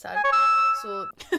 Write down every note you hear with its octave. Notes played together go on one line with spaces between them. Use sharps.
G#5
C#5
E6